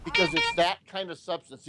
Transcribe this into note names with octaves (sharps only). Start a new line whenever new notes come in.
A#4
A#4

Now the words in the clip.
Because it's that kind of substance.